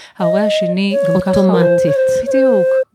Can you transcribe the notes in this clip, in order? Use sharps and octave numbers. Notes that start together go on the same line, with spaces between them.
D#5
C#5
C#5
A#4
C5
C#5
C5
C#5
C5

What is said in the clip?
ההורה השני גם אוטומטית. ככה הוא... אוטומטית. בדיוק.